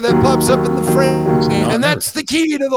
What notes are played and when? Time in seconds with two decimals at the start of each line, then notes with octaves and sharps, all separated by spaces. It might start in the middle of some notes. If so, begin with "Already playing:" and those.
0.08 D#2 D#3 F#3
0.47 D#2 D#3 F#3
0.86 D#2 D#3 F#3
1.26 D#2 D#3 F#3